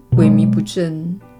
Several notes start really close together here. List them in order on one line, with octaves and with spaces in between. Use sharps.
B2 F#3 G#3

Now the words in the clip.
萎靡不振、